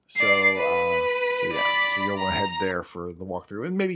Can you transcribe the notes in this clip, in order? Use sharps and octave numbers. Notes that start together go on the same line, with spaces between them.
D5 C7
B4
D5 B5
A#5